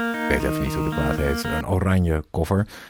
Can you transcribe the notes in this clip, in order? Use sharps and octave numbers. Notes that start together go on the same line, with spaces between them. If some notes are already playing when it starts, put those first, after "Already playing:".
Already playing: A#3
D#4
D#3
D#3
A#3
A#3
A#3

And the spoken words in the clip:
weet even niet hoe de plaat heet. Een oranje cover.